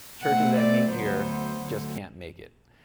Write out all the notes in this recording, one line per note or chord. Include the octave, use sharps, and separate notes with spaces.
B2 A3 C4 F#5
D5
D2 D3 F#3 B3 C5
D2 D3 F#3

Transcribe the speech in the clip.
churches that meet here just can't make it.